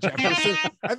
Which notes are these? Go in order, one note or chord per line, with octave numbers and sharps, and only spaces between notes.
C4
G4
F4
D#4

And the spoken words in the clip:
Jefferson, I have